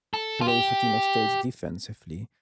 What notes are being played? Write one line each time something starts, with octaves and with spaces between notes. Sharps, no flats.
A4
F4
G4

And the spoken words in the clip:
levert hij nog steeds defensively.